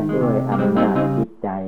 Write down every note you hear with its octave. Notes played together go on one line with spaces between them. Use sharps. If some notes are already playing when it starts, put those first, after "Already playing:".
Already playing: D#3
G#3
C3
A#3
G3 G#3 C4
C4 D#4
C#3 C4 D#4